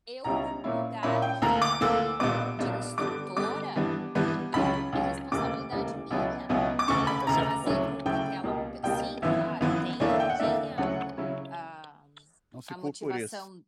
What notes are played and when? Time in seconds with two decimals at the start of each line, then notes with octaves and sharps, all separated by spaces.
0.24 C#2 B2 G3 C#4 E4 A#5
0.64 A#2 A#3 C#4 E4
1.03 A#2 A#3 C#4 E4 B5
1.22 G5
1.42 D2 D3 A#3 A#5
1.62 D6
1.81 D2 D3 A#3 E6
2.19 B1 A#2 G3 B3 D4 D6
2.59 B1 A#2 G3 B3 D4
2.98 G2 D3 G3 B3 D4 D6
3.37 G2 D3 G3 B3 D4 D6
3.75 G2 E3 G3 B3 D4
4.15 G2 E3 G3 B3 D4
4.54 C#2 C#3 F#3 B5
4.93 C#2 C#3 F#3
5.32 E1 D2 C#3 G3 A#3 D6
5.72 E1 D2 C#3 G3 A#3
6.10 C#2 B2 F#3 B3 E4
6.49 C#2 B2 F#3 B3 E4
6.79 D6
6.88 E1 D2 C#3 C#6
7.07 B5
7.27 E1 D2 C#3 A#5
7.66 D2 C#3 F#3 C#4 E4
8.05 D2 C#3 F#3 C#4 E4 G5
8.44 C#2 B2 G3 A#3
8.83 C#2 B2 G3 A#3 G5
9.22 G1 F#2 E3 B3 E5
9.61 G1 F#2 E3 B3
10.00 E2 D3 A#3 D4 C#5
10.10 E5
10.20 G5
10.30 F#5
10.39 E2 D3 A#3 D4 E5
10.78 D2 C#3 F#3 C#4 E4 F#5
11.17 C#3 F#3 C#4 E4